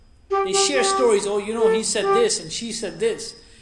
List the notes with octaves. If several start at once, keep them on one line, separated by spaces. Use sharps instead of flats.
G4
G4
G4
A4
G4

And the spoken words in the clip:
They share stories, oh, you know, he said this and she said this.